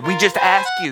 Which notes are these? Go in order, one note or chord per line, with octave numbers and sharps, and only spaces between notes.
F4 A#4 C6
C5 G#5 B5
F#5